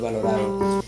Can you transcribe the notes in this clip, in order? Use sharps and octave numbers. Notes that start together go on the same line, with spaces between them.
G3
G3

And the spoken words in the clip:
valorado.